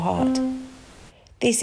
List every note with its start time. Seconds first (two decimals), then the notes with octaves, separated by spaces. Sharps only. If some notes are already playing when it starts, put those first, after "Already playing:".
0.15 C4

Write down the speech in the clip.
heart. This